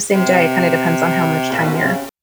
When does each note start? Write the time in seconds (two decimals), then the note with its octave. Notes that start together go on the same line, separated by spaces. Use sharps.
0.13 C3
1.51 A#2
1.63 B2
1.73 C3
1.84 C#3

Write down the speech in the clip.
same day. It kind of depends on how much time you're